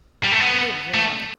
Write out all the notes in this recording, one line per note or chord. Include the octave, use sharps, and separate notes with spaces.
G3
A3
B3
A3